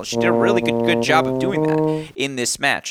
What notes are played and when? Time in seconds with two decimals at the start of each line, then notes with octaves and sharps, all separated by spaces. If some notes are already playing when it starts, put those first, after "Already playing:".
0.13 A#2
0.60 A#2
1.06 C3
1.53 D#3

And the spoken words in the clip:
And she did a really good, good job of doing that in this match.